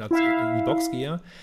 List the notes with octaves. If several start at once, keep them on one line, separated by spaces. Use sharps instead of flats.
E4 E5 F5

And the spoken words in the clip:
als, in die Box gehe,